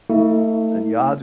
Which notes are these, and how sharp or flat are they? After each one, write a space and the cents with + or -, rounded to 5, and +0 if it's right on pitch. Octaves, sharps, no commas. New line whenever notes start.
A3 +30 E4 -45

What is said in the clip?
That God's